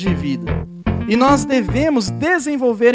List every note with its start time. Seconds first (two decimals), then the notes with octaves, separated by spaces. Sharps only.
0.06 G1 F2 C#3 F3
0.47 E1 E2 D3
0.86 F1 F2 C#3 A3
1.01 A#3
1.14 A#3
1.27 G1 G2 D3 D4
1.68 A#1 A#2
2.07 A#2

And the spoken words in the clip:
de vida. E nós devemos desenvolver